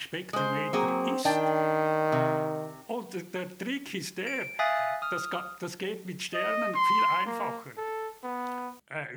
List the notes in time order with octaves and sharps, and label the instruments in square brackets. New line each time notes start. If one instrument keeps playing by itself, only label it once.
[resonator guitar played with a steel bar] G#3 C5
[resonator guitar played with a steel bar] F#3 A#3 G#4 [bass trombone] C4
[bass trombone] D#3 [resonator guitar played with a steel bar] D4 D5 G5
[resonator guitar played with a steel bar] C3
[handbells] D7
E5 F5 G#5 D#6 F#6 A6
D#6 F6
[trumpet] D#5
C6
A#3
A4
B3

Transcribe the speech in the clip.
Spektrometer ist. Und der, Trick ist der, das, das geht mit Sternen viel einfacher. Äh,